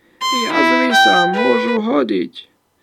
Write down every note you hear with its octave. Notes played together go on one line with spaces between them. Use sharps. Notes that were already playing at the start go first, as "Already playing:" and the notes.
C6
E4
G5
B4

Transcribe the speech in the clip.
Jazvy sa môžu hodiť.